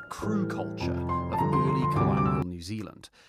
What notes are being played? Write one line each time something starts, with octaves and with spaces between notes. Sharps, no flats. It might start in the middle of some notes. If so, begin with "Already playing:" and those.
Already playing: F6
A2 E3 G3
F2 C3 F3
C6
A5
G2 D3 F3 A#5
C6
C6
C6
D2 C3 G3 D6
D6
E6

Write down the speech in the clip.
crew culture of early colonial New Zealand.